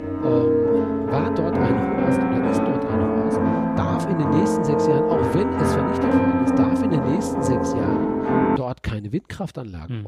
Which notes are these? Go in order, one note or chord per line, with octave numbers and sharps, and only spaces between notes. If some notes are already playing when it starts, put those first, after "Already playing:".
Already playing: F#2 D#3 A#3 D#4
F#2 D#3 A#3 D#4
F#2 C#3 A3
F#2 C#3 A3
C#2 C3 F#3 C4
C#2 C3 F#3 C4
A#1 A2 A3 C#4
A#1 A2 A3 C#4
A1 A2 F3 C4
A1 A2 F3 C4
A2 F3 A#3 D#4
A2 F3 A#3 D#4
F1 F2 C3
F1 F2 C3
F#2 F3 C4
F#2 F3 C4
F1 D#2 C#3 F3 C4
F1 D#2 C#3 F3 C4
C#2 C3 F3 A3 D#4
C#2 C3 F3 A3 D#4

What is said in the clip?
ähm, war dort ein Horst oder ist dort ein Horst, darf in den nächsten sechs Jahren, auch wenn es vernichtet worden ist, darf in den nächsten sechs Jahren dort keine Windkraftanlagen mhm.